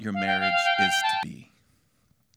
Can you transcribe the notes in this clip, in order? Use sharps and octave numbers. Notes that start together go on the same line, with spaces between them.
F5
G5
F5
F5
G5
G5
G5
A5